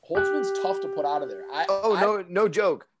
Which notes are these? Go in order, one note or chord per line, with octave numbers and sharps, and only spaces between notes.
G4 F#6